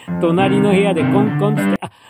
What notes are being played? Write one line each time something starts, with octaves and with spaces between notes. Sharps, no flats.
F2
C3 D#3
F2
C3 D#3
D3
G3 D4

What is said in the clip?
隣の部屋でコンコンつって、あ、